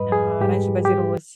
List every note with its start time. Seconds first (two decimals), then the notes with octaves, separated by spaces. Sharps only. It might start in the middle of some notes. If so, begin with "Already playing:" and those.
Already playing: G#2 G3 B4 D#5
0.12 G#4
0.41 G#2 G3 G4
0.85 G4